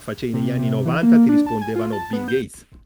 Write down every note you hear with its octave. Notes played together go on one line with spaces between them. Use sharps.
C3
C3
E3
A#3
D4
A5
G#5
F4
A5
B3
G6